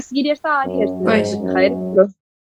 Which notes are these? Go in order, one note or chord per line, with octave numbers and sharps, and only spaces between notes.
F#2
G#2
F#2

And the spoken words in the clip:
seguir esta área, esta, esta carreira.